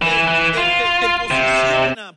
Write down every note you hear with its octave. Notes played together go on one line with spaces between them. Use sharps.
E3
E3
F4
C3